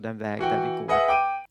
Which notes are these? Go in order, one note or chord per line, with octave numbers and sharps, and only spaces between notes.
E3 F#4 G5
G#4 B4 D#5 E5 F#5
G5 D6 D7 D#7